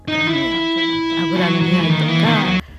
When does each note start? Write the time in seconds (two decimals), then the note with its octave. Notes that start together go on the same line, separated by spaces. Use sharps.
0.08 D#4
0.27 E4
1.36 F#3
1.62 F#3
1.79 E3
1.90 D#3
2.08 E3
2.26 D#3
2.44 F#3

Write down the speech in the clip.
あの油の匂いとか